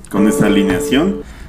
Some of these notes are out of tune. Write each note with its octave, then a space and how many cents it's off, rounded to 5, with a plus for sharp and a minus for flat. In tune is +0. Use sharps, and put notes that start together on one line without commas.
A3 +0 D4 -45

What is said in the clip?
Con esa alineación.